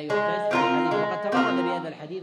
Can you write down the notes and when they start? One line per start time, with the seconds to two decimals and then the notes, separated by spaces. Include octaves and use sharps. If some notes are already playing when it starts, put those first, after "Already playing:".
0.10 G#3
0.51 C4 F4 A#4
0.91 G#3
1.32 C4 F4 A#4